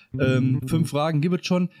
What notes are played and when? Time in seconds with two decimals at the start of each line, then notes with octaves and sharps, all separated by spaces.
0.14 C3
0.23 A#2 D3
0.54 D3
0.62 C3
0.71 A#2 D3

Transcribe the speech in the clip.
Ähm, fünf Fragen gibt es schon.